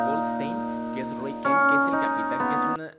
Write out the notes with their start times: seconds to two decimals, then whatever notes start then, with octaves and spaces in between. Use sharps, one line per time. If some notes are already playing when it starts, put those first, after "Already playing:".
Already playing: A#2 D#4
1.45 C#4
1.93 D#4
2.40 B3